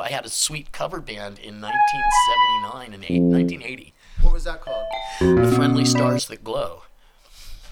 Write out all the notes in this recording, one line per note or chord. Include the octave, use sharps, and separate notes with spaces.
G#5
B5
F2
E5
G5 A5
F2 F#4
A#2
B2 C#4
D5 B5 B6